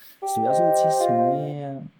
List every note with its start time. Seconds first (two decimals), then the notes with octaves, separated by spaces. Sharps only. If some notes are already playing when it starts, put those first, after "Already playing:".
0.23 G4
0.46 C5 D#5
1.00 F4